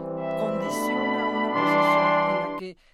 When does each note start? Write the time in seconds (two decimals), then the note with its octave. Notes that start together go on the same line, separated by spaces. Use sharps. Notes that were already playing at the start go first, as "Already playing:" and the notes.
Already playing: E3 G3 C4
0.20 E5
0.64 B2 A3 D4 B5
1.53 E3 G3 D4 C6